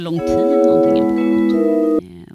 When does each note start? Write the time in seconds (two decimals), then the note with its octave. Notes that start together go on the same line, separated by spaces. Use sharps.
0.16 B3 E4 G#4 C#5 F#5
0.50 B3 E4 G#4 C#5 F#5
0.83 G#3 B3 E4 B4
1.17 G#3 B3 E4 B4
1.50 D#4 A#4 E5
1.83 D#4